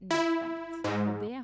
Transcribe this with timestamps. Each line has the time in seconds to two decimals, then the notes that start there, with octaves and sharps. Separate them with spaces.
0.11 E4
0.84 G#2